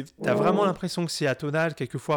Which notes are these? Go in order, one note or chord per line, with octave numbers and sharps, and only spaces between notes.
D#3 F3 F#3 G#3